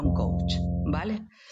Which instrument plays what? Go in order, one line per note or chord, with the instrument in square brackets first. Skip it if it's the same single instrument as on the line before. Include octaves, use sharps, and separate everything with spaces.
[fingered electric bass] C2 F2